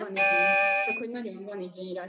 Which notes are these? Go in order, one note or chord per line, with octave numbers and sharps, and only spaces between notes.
D5 G5 D#7